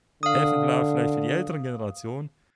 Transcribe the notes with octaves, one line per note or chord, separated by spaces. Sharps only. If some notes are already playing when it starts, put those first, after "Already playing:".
D3 F5 D#6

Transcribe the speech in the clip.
helfen vielleicht für die älteren Generationen,